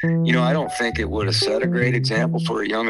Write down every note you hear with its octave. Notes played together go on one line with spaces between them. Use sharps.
E3
F#5
D#2
A2
G4
F3
C3
E3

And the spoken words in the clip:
you know, I don't think it would have set a great example for a young